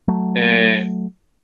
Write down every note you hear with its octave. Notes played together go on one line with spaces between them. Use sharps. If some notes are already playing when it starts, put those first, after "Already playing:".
F#3 A3